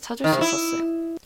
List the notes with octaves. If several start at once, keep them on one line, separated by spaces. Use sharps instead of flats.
D#3
C3
E4